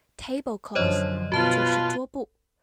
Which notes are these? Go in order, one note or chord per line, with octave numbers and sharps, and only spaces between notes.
F#2 D3 F3 C5 C#5 D#5
B2 F4 F#4 B4 A5 G7